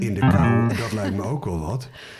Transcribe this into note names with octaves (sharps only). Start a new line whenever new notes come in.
C3
F2
G2
E2
A#2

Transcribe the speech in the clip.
in de kou, dat lijkt me ook wel wat.